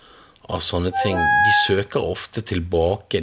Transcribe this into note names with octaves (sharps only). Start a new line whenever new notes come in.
G5
C5
E4
G#5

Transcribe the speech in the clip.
av sånne ting, de søker ofte tilbake.